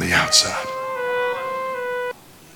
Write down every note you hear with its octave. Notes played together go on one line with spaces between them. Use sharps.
D#5
C5
B4
C5
B4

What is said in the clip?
the outside.